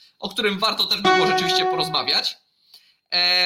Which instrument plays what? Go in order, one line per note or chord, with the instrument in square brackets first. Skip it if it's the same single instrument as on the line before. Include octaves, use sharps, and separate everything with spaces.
[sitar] F#4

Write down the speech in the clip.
o którym warto też by było rzeczywiście porozmawiać.